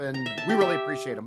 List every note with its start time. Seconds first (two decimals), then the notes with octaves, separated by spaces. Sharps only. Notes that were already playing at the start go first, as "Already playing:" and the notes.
0.14 A#5
0.26 E5
0.38 A5
0.49 G4
0.61 E5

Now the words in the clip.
and we really appreciate him.